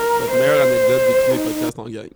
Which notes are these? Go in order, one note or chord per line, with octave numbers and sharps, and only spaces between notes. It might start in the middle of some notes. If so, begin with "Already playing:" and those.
Already playing: A#4
C5
D#4